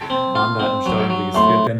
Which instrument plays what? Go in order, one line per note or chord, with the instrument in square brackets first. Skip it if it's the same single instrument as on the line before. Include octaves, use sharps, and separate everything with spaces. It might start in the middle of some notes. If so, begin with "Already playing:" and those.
Already playing: [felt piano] A5
[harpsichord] C4
F4
C4
F#3
F#3
[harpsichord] A2 [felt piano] C6